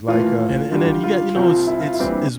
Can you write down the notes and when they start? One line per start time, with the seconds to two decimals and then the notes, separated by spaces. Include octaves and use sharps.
0.08 A2 E3 A#3 F4
0.72 D3 G3 D4 F4 G4
1.04 F4
1.35 C2 A#2 F3 C4
1.67 E4
1.80 F4
1.93 E4
1.99 E3 G3 C4 G4